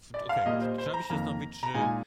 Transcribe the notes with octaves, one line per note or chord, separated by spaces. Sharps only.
D5
F5
A#2 G3 A#3 D#5
C5
C5
A#5
F2 D#3 A#3 A#5
A#5
A#2 G#3 D#4 G#5